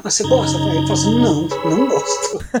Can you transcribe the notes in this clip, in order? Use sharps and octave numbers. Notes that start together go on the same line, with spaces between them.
F#2 C#3 D#4 A#5 G6 G#6
G#4 B4 C#5 B5 E6